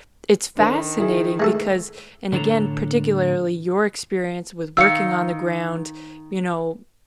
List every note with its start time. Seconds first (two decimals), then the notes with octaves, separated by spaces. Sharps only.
0.57 D#3 D4 A4 C5
0.98 E4 G#4
1.40 G#3 A3 A4
2.32 A2 D3 D4 A4 C#5 A#5
4.77 D#3 F5 E6 C#7